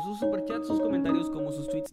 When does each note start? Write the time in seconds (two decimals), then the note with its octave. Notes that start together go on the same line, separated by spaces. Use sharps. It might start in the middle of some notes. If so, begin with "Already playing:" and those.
Already playing: G#5
0.22 D#4 C#5
0.50 D#4 D#6
0.70 D#4
0.80 C#5
0.90 C#4
1.04 C#4
1.09 D#4 D#6
1.39 C#5
1.68 C#5